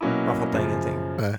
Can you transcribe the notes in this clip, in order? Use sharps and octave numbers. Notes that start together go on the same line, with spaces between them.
B2 F#3 A#3 C#4 E4
F#2 C#3 F3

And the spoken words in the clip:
Man fattar ingenting. Nej.